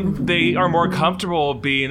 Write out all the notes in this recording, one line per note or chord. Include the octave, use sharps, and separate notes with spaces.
G1
G1
G1
F#3